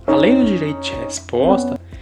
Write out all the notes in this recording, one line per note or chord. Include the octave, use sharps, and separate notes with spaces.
C#4 D#4
C4
B3 C#4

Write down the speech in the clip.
A Lei do Direito de Resposta